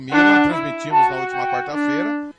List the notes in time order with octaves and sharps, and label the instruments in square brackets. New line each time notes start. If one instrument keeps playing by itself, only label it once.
[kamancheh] D4 [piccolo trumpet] F#5
[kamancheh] E4
[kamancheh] F#4 [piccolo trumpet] A5
[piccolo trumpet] G5
[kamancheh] D4